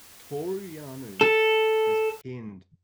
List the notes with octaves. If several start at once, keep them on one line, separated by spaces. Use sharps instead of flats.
A4